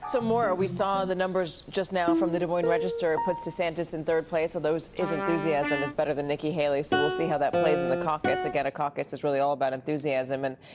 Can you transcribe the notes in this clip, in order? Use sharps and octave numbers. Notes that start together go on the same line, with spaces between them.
F#5 G#5 A5 D6 D#6
C3 F3
A3 D4 G#4 F5
C3 F3 F#3 F4
F#5 B5
F3 B3 C#5
E4
A#4
A#5
G3
D4
F#4
F3
F#4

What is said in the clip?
So, Maura, we saw the numbers just now from the Des Moines Register. It puts DeSantis in third place, although his enthusiasm is better than Nikki Haley. So we'll see how that plays in the caucus. Again, a caucus is really all about enthusiasm and,